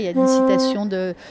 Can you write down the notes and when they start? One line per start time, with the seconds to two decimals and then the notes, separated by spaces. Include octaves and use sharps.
0.14 C4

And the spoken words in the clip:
Il y a une citation de,